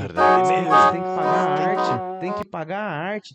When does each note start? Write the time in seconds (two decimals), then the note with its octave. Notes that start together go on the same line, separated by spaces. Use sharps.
0.17 F#3 D#4 G#4 C#5
0.70 F#3 D#4 G#4 C#5
1.23 G#3 B3 D#4
1.76 G#3 B3 D#4
2.27 G#3